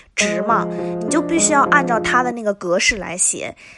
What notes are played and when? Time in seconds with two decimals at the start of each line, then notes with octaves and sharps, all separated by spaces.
0.21 G#3
0.49 F3
0.78 F3
1.08 D4
1.37 G#3
1.66 F3
1.95 F3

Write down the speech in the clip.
值嘛，你就必须要按照它的那个格式来写。